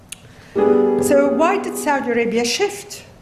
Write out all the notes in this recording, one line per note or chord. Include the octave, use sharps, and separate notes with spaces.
G3 B3 D4 G#4 A4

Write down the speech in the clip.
So, why did Saudi Arabia shift